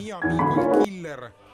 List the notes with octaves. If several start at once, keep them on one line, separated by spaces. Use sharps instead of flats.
E2 G#6
D2 B5
C#4 D4 F4 A#4 C#5
C4 D#4 F#4 G#4 B4 C#5